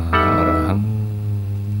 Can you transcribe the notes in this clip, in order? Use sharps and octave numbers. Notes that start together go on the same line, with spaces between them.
G2 G3 B3 D#4 A4 E5 F#5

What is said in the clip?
อรหัง